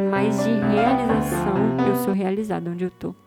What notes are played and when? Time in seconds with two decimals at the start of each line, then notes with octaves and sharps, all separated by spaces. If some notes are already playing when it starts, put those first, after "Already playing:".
Already playing: G3
0.16 C3
0.38 D4
0.62 C2
0.77 F5
0.85 B3 G5
1.09 D2
1.32 F3
1.55 C3
1.78 B3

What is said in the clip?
Mas de realização, eu sou realizada onde eu tô.